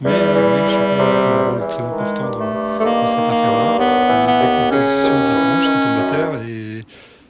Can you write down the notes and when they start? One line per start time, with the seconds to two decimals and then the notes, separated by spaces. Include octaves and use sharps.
0.05 E2 G3
0.35 E3
0.67 E2
0.98 C3
1.30 E2
1.61 E3
1.91 D#3 G#3
2.22 G2
2.38 A3
2.54 G2
2.79 A3
2.85 D#3 A#3
3.16 D#3
3.32 A#3
3.47 G2
3.78 D#2 B3
4.09 E3
4.25 B3
4.40 D#2
4.71 C#3 C#4
5.03 D#2
5.34 E3
5.65 D#3
5.96 F#2